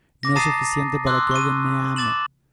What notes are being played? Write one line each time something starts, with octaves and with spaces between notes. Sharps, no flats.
D6 A#6
A5 A#5 D#6 A6 C7 D#7
C6 D6 E6 F#6
C#6 D#7
D6 A6 E7 F#7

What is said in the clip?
no es suficiente para que alguien me ame.